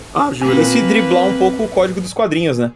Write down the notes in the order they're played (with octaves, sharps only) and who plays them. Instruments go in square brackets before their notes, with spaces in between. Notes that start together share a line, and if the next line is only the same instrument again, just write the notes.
[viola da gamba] A#3 B4 [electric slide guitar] C4 G#5